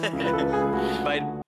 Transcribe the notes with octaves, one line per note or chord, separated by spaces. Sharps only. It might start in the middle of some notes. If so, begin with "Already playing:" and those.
Already playing: E3
C#2
B4
C#2 A4
B4
C#2 G#4
A3 F#4
D3
A3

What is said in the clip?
ich meine,